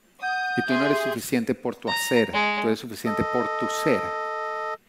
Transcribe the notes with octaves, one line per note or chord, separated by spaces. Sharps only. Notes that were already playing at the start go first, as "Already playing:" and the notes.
F#5 D#6 G6
G4 G#4 E5 C6
A#5
G#3
A4 D#5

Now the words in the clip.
Y tú no eres suficiente por tu hacer, tú eres suficiente por tu ser.